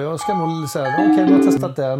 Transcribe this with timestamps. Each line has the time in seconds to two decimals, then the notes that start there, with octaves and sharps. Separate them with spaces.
0.19 G#5 D6
0.85 G#5 G#6 A6
0.98 D#4 F5 F#5
1.27 C#4 G4 A4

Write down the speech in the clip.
Jag ska nog säga okej nu har jag testat Mm.